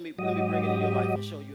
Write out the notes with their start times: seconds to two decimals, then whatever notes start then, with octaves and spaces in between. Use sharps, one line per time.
0.19 G#2 F#3 G4 D#5